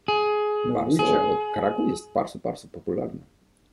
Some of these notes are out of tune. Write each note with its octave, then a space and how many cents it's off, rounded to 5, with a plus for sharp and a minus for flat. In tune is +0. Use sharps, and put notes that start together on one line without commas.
G#4 +15
G#4 +25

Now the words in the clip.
Bardzo, Norwegian. Kraków jest bardzo, bardzo popularny.